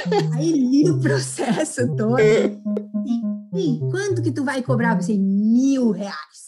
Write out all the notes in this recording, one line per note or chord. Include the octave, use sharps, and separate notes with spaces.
F3
D#3
D#3
C3
A#2
D#3
C3
C3
D#3
G#3
G#3
G#3
A#3
G#3
F3
D#3
C3
A#2
C3
F3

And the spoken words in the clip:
Aí li o processo todo. E, e quanto que tu vai cobrar? Eu pensei, mil reais.